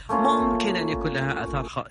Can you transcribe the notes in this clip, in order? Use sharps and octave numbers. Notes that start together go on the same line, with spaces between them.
A3 A#3 C#4 F4